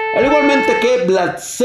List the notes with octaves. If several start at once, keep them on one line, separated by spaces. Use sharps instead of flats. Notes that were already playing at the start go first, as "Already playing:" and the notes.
Already playing: A4
A4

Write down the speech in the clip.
Al igualmente que Vlad